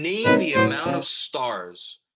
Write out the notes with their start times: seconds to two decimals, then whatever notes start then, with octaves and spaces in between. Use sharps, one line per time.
0.24 C3 D#3 F#3 B3 D#4 B4
0.55 A2 F#3 B3 C5
0.86 C#3 F3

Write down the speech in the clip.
name the amount of stars,